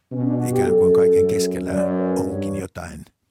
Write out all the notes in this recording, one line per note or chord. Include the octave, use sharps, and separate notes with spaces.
B2 C#4
D4
F#4
G4
F#2 A4
F#2
F#2 D5
C#5
B4
G2 C#5